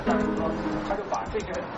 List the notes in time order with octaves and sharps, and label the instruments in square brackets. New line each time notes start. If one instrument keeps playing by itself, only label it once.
[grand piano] G#3 B3 [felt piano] A3
[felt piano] D#4
E3
D#4